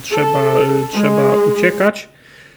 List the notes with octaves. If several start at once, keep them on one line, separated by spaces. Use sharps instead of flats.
A4
G#3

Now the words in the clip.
trzeba, y, trzeba uciekać.